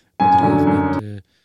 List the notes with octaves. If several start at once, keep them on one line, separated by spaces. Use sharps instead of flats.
F#2 G#5
D3 F#3
F#2